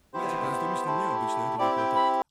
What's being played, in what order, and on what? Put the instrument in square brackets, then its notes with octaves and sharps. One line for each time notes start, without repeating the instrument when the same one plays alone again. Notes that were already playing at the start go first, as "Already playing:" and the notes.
[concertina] B3 E4 G4 C5
A3 E4 G4
C4 E4 G4 D5
G5
B5